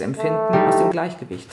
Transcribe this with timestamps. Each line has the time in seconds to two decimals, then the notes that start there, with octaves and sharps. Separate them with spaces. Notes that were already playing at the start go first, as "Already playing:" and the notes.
0.18 A3
0.53 G3 D#4 E4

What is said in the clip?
Empfinden aus dem Gleichgewicht